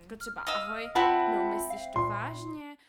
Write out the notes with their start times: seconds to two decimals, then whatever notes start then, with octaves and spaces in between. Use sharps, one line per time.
0.21 F6
0.47 D#5 F5 E6
0.95 C4 E4 F4 B4 F#5 A5
1.70 F5
1.96 A#2 C6